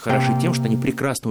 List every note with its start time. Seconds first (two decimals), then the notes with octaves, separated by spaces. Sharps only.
0.09 C3 A#3 G5 A#5 C6